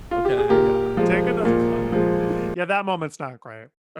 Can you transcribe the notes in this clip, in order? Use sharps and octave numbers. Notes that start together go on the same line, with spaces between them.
F4
G4
G#4
A#2 G4 A#4
F3 G#3
A#2
F3 G#3